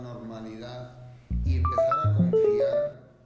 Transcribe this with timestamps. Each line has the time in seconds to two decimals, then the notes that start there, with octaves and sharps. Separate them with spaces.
1.31 A#1
1.46 E2
1.65 D6
1.78 E5
1.91 E6
2.04 G#2
2.19 F3
2.33 A4
2.44 G#4
2.60 C#5
2.73 D5